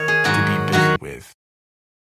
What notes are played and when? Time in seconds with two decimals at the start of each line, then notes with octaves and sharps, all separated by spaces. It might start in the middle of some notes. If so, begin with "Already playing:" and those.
Already playing: D#3 A#4 C#5
0.08 G#4
0.24 G#2 D#3 F#3 F#4
0.72 D#3 F#3 F#4